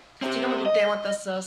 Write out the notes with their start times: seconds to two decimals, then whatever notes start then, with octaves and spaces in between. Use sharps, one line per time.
0.22 C4 G4
0.66 D#5